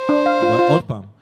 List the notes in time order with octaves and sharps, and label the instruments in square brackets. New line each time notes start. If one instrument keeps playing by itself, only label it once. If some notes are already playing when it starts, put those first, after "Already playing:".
Already playing: [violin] C5
[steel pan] D4
F5
F4
F4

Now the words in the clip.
עוד פעם,